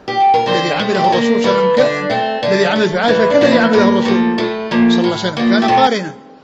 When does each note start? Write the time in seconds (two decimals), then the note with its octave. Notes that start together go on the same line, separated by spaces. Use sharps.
0.08 G4
0.20 A4
0.34 A#4
0.46 D3 C4 C5
0.80 A3
0.95 G4
1.04 A4
1.12 D3 A#3 A#4
1.44 E3 A3 E4
1.77 D3 D4
2.10 A3 C4
2.43 D3 D4
2.76 A3
3.08 A2 E3 E4
3.30 D4
3.41 F3 A#3
3.51 E3 E4
3.73 A2 A#3 A#4
4.02 G4
4.05 F3 A3 A#3 A4
4.38 A2 A3 A4
4.71 F3 A#3
5.04 A2
5.37 F3 A#3
5.62 G4
5.68 C3 A3 A4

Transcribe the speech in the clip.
الذي عمله الرسول صلى الله عليه وسلم. الذي عمل في عائشة كالذي عمله الرسول صلى الله عليه وسلم كان قارنا